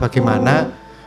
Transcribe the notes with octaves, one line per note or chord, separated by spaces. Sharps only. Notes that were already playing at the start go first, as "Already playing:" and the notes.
F#2 B3 C4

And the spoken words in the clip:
bagaimana